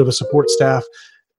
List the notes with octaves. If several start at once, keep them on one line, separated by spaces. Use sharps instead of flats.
C5
A4
F#4
A#4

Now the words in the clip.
of a support staff